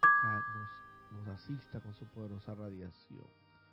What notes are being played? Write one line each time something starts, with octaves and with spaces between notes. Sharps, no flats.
D6 G#6